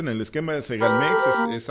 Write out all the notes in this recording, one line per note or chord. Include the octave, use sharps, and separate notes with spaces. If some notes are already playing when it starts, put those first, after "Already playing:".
G4 A#4 B4 B5
A4
C5
A#3